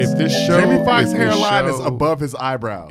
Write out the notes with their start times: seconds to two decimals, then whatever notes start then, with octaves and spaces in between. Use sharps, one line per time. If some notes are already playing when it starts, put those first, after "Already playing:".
Already playing: C#3 E3 G#3 B3 C#5
0.33 E3 A3 C4 D5
0.88 F#3 A#3 D#4 C#5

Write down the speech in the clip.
If this show- Jamie Foxx's if this hairline is above his eyebrows.